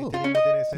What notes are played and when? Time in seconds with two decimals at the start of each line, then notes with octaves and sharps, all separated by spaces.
0.14 F4
0.24 C#4
0.35 D#5